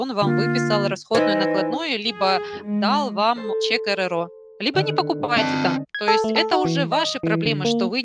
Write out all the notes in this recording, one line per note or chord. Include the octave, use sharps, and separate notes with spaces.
D3 A#3 F4
E3 D#4 C5 D#5
G#4
G#3
A4 C5 A5
D3 D#3 B3
C4 D#5 A5 A6
G#6
A4
A3
A4
F#4
E3
D#5
E3
D3
A#3